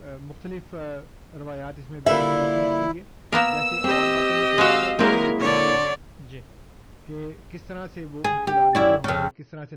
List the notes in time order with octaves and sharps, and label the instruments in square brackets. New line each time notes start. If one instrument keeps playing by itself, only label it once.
[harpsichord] A#2 D3 G3 [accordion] E4 [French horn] D5 [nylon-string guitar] E5
[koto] A#3 B3 A#4 [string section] E6
[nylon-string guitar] C4 [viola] G4 D#5
[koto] G#3 F#4 [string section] F5 E6
[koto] F#3 C4 [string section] G#3 A#4 [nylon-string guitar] A#3 E4
[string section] D3 [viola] C#5 D5
[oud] G#4
G4
F#2 E4 D5
F2 C#3